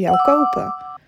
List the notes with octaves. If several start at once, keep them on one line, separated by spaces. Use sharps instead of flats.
F#5
E6
D6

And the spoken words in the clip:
jou kopen.